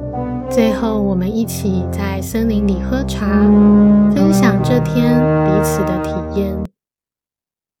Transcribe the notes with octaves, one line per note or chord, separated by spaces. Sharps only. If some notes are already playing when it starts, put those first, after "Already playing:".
Already playing: C2 B2
B3
C2 C3 C4
F2 C3
C2 C3
D2 C3 G#3
C2 B2 G3
D#3
D#2
D#2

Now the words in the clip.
最后，我们一起在森林里喝茶，分享这天彼此的体验。